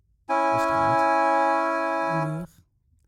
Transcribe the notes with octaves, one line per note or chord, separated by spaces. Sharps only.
C#4 E4 G#5